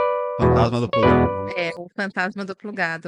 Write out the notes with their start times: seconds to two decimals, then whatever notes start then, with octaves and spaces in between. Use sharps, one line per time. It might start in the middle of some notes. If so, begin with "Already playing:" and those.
Already playing: B4 D5
0.42 E2 B2 G#3
0.93 C#5
1.03 E2 B2 G#3 B3 B4 D5